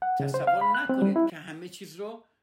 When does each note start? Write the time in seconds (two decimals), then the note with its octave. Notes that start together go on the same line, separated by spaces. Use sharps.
0.02 F#5
0.20 C#3
0.34 C5
0.47 F5
0.61 B5
0.75 F#6
0.89 C4
1.02 G3
1.16 E4